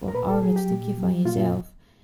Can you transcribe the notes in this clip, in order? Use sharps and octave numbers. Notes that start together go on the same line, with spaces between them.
A#4
A#2 B4
A4
F#3 G#4
G4
A#2
F#3
A#2 F4